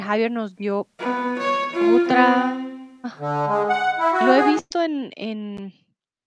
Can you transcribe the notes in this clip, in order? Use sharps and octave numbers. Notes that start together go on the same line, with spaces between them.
B3
C#5
F4
C4
D3
G#3
F#5
E4
F#4
G#4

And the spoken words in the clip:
Javier nos dio otra, lo he visto en, en,